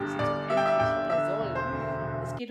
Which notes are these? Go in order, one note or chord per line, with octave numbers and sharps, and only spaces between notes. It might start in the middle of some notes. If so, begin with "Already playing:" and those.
Already playing: G1 G2 G3 G4
G1 D5
G3 E5
G5
E5
G1 G5
D3 E5
E1
C5
D2
E1